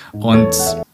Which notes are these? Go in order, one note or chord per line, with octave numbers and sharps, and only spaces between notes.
G#2
E2 A4 C#5
G#3
F#5
E5